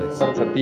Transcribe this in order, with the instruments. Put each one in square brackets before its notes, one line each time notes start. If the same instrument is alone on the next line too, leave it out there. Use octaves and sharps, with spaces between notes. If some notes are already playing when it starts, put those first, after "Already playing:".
Already playing: [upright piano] D3
[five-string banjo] G#3
[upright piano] F3 G#3